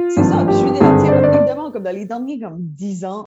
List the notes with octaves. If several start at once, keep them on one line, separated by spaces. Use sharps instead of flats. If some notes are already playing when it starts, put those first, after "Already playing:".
Already playing: F4
G#1 G2 F3
G4
G#1 G2 D3 G3 C4 G#4
D5
C5
D5
D5